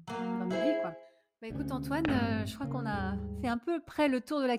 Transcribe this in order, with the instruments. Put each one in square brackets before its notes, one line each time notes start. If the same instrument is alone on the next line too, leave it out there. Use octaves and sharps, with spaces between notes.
[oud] F#3 A#3
E4 G#4 C5
[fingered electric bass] D2 C3 C#4
A1 G2 A3 C4
C#3 A#3
D#2 G#2 G3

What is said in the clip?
dans notre vie, quoi. Bah écoute Antoine, je crois qu'on a fait un peu près le tour de la